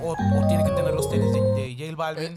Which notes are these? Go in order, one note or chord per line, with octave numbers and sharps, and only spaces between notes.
G#5
G2 G3 A#3 G5
C#5
D#5
D#5
F2 C#3 F3 C#5
C5
A#4
G#4
G#2 G3 A#3 C5
A#4
C5
C5